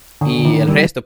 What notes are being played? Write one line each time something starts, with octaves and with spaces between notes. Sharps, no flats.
D3
D#3
G3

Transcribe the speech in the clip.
y el resto